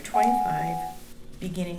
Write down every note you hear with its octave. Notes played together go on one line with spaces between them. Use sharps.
F#5 G#5